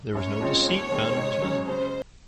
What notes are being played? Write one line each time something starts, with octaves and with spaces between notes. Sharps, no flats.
F#2 C#5
C#3 G#3 C4 F4
D#2 C#5
D#3 G#3 C4
G#2
F#3 C#4
C#3 C5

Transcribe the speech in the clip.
There was no deceit found in his mouth.